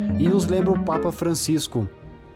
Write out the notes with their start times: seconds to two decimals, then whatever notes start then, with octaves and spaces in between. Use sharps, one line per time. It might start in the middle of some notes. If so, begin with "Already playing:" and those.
Already playing: G#3
0.09 F#2
0.26 F3 B3
0.42 F2
0.59 F3 A3
0.75 F#3
0.92 C#4 F4 A4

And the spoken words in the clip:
E nos lembra o Papa Francisco.